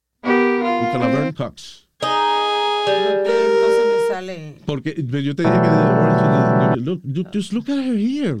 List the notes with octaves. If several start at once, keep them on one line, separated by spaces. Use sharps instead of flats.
B3 G4 A#4
F4
C4
D#4 G#4
G3
A#4
B2 E3 F#3 G3 A3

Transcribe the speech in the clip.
Busca Laverne Cox. ¿Y por qué entonces me sale? Porque yo te dije que de Orange is the New Black. Look, look, just look at her here.